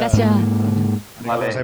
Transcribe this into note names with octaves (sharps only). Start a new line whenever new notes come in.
G#2 A#3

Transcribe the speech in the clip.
Gracias. Adiós. Vale.